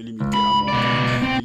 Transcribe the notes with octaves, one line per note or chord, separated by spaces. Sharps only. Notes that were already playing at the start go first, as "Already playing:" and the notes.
C#2
B5
B2 D5
C4